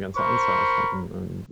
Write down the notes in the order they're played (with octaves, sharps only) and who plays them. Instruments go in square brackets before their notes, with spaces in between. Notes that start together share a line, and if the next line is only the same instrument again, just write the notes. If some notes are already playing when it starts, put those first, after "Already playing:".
[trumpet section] A#4 C5 B5 C#6